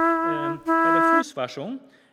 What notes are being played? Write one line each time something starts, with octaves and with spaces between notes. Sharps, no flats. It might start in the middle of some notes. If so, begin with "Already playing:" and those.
Already playing: E4
E4